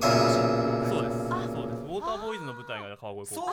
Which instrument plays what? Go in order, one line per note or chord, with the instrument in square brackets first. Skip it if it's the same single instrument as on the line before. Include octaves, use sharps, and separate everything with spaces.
[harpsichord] B1 A#2 C#3 E5 C#6 D#6